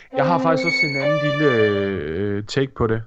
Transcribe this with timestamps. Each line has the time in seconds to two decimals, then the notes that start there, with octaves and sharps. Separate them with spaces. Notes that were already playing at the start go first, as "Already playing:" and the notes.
0.12 C4
0.62 C#7
1.04 D5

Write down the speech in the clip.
Jeg har faktisk også en anden lille øh, take på det.